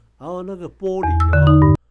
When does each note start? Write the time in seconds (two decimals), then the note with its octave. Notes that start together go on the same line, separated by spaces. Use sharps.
1.03 E2
1.20 E6
1.33 D3
1.47 D#4
1.62 G2